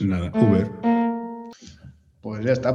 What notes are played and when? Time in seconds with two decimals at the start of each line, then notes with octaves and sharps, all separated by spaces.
0.35 A3
0.84 A#3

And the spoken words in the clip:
Nada, Uber. Pues ya está.